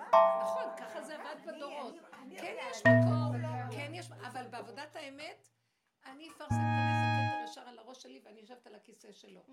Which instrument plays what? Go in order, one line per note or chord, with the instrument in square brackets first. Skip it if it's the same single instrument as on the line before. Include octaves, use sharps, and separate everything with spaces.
[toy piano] E5 G5 A5 A#5 C6 D6
[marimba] A#2 B3 E5 A#6
[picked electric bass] A2 A#3 [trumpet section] D#4 G#5